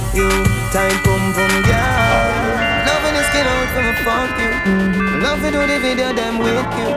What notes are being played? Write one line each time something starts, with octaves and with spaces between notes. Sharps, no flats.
D#6 F#6 B6 D7
D#6 F#6 B6 D7
F6 A#6 D7 G7
F6 A#6 D7 G7
F#6 A6 C7 F7
F#6 A6 C7 F7
A6 C7 D#7
A6 C7 D#7
D6 G6 C7
D6 G6 C7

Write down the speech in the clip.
you, time pum pum girl. Loving your skin out from a fuck you. Mm-hmm. Love to do the video them with you.